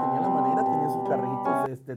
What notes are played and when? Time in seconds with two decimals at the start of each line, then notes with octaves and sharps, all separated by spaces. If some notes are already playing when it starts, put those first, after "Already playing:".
Already playing: B2 C4
0.25 G3
0.66 B2
1.05 G3
1.45 C3 C#4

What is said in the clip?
tenían la manera, tenían sus carritos, este,